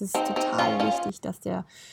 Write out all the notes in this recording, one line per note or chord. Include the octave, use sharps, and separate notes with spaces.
C4 D#4
C4 D#4
C#4 F4
C#4 F4